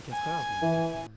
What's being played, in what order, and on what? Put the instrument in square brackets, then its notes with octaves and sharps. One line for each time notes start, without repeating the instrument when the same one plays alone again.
[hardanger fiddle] G#5
[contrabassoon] E3